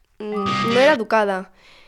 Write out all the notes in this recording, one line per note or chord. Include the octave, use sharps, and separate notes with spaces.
G3 D6 D#6
C3 A#3
G3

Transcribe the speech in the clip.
mm, no era educada,